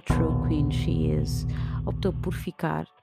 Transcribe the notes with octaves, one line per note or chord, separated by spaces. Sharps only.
A#1 D#2 B2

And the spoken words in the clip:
true queen she is, optou por ficar